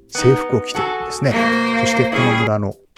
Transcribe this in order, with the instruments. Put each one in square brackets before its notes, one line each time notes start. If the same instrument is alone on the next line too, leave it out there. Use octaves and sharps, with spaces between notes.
[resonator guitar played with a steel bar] B3 D#4
F#4 G#4 A4
[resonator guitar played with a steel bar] B2 [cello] A#3 C5
[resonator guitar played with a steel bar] G3 C#4 E4 [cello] G#4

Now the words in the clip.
制服を着てですね、そしてこの村の